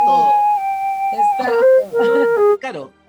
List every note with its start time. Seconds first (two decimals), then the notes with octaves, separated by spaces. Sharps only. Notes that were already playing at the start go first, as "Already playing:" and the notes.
Already playing: G#5
0.57 G5
1.17 G#5
1.32 G5
1.47 A#4
1.62 C5
1.92 A#4
2.37 G#4